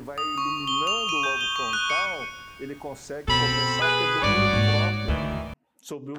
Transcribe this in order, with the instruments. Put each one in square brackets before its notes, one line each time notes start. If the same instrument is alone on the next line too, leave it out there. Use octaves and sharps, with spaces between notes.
[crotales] D#6
C#6
G7
F7
D#7
G6
G7
C#6
F#6
C#7
[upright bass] B2 [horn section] C4 A4 B5
[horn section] G#4 B4
[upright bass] G#1 G2 [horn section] F#4 C#5 D5
[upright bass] G#2 A#3
[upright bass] D2 [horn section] D#3 E3